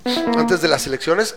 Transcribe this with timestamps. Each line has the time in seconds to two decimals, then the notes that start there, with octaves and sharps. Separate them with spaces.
0.06 B3
0.17 E4
0.27 A#3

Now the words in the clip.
antes de las elecciones.